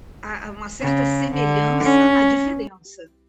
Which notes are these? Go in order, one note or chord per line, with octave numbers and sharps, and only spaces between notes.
C#3
D3
C#4